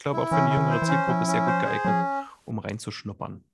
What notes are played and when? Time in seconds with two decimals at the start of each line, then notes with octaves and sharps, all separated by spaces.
0.12 E4
0.31 E3 C#4
0.47 D3 E4
0.57 D#3
0.70 C5
0.82 E3
0.88 C#4
1.07 F3 E4
1.27 C#4
1.46 C5
1.65 G#4
1.85 F#3 C#4
1.93 F3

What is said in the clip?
glaube auch für eine jüngere Zielgruppe sehr gut geeignet, um reinzuschnuppern.